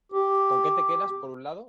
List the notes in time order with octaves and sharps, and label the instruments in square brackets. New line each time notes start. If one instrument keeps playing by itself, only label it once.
[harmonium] G4